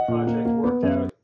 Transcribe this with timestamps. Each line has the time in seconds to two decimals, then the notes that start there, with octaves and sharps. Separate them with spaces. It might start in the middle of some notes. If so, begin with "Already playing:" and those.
Already playing: D#5 F#5
0.08 A#2
0.27 A#3
0.45 A#3
0.64 B3
0.83 F#2